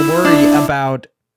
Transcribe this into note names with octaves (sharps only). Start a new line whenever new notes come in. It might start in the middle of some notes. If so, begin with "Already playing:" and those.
Already playing: E4
D4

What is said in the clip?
worry about